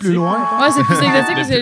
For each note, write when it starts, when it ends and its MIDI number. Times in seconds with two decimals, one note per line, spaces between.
0.18 0.80 57
0.18 0.80 80
0.18 1.17 85
1.06 1.44 63
1.06 1.44 66
1.06 1.44 81